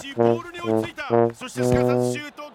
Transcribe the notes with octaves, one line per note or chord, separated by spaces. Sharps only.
A#2
A2
A#2
B2